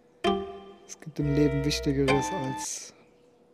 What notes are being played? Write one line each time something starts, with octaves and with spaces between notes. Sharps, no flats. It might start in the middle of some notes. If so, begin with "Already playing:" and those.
F4 G4
B1 A#4 E5
D#4 C5 F#5 G5 A5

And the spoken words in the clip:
Es gibt im Leben Wichtigeres als